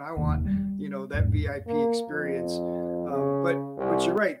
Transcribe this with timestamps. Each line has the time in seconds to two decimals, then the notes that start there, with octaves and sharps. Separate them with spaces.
0.17 F1 D#2
0.45 G3
1.14 E2 G#2
1.67 A#3
2.09 F2
3.09 C#3
3.77 C2